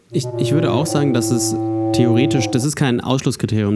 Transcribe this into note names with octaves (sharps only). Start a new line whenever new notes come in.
A#2
B2
A#2
G#2
A2
G#2